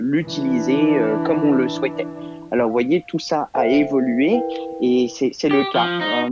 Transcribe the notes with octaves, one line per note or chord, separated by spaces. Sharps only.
E3 D4
F5
A4 C5 E5 F5 G5
E4 A#4 B4 F5 G5
G4
F3
D#4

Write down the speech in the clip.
l'utiliser euh, comme on le souhaitait. Alors, vous voyez, tout ça a évolué et c'est le cas hein,